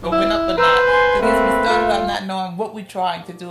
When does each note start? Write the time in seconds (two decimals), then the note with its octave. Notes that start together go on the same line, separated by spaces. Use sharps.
0.13 E4
0.58 B4 C5 A#5 E6
0.89 G#5 C6
1.22 A3 A#3 C4 B4
1.70 A3 F4